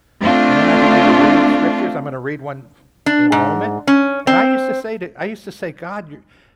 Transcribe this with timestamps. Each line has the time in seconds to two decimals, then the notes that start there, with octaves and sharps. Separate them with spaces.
0.21 A3 C4 D4 F4
3.06 D4
3.32 G#2
3.87 C#4
4.27 C4